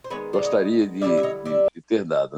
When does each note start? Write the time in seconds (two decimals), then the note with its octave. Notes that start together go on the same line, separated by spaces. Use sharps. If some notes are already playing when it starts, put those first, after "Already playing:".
0.04 C5
0.10 D#3 G#3 B3 B4 C#5
0.33 C5 D5
0.44 C#5 D#5
1.01 D3 G3 C4 E4 D5 E5
1.17 E5
1.23 C#5 D#5
1.45 D5 E5